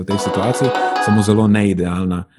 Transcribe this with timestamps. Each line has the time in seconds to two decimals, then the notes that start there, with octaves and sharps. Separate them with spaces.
0.11 E4
0.19 B3
0.26 F#3
0.34 G#3
0.43 F#3
0.54 B3
0.64 G#3
0.75 F#3
0.96 G#4